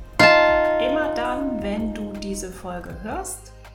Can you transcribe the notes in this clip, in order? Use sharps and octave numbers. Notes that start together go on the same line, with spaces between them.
D#4 F4 A5